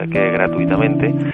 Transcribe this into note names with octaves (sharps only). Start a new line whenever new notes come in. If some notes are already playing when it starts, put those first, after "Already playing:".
Already playing: E3
B3 D5
B3
E4
E3 C#4
D4
C#3 E4
C#3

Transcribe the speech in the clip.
de que gratuitamente